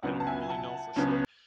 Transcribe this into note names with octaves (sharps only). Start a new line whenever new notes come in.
C#2 C#3 F#3 B3 F#5
A5
E5 G#5
F#5 A5
C#2 C#3 F#3 B3